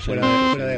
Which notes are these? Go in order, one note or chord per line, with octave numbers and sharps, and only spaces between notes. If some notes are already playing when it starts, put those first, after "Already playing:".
C4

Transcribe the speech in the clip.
fuera, muchas, fuera hay de.